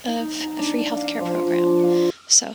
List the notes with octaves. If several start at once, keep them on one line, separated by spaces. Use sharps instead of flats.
D#4
A#5
D4
A#5
F5
F3
D4
F5